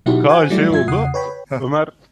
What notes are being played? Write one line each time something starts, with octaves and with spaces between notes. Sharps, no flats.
B2 F#3 D#4 E4 F#4 G4
C5 F#5 G#5 F#6
F#3 G3 A3 E4 F#4 D5
G2 F3 F4 E5 G#6
E2 C#3 F#5 D#6 C7
B4 C#5 G5 B5